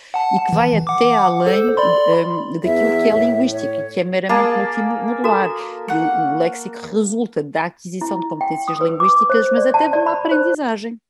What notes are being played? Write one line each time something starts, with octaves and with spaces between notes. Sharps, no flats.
F#5 A5
E3
F#5 D6
A4 C5
D5 B5 C6
E2 E5
A2
C#5
A#3 G#4 A5
F#4 A4 A#5
F#5 C#6
E4
G5
D#6
B4
D6
C5
D5
A5
D5
B5
C5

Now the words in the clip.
e que vai até além um, daquilo que é linguístico e que é meramente multimodular. E o, o léxico resulta da aquisição de competências linguísticas, mas até de uma aprendizagem